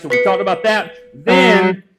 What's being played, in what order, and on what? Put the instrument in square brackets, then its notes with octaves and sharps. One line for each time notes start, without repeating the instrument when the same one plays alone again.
[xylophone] B4 B6 C#7
[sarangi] F#3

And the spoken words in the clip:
So we talked about that. Then